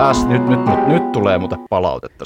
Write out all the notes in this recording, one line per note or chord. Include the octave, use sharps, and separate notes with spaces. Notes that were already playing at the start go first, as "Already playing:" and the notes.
Already playing: G#3 C#4 F4
B3
F#3
F#3
G#3 G4